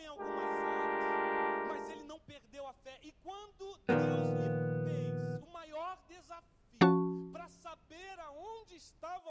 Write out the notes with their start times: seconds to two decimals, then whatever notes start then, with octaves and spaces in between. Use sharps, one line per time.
0.19 G#3 A3 D4 F4 G4 A#4
3.89 A#2 D#3 F3 A#3 B3
6.81 F3 C#4 F#4 A5 C#6